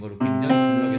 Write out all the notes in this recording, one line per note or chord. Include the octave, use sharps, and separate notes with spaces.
C3
C4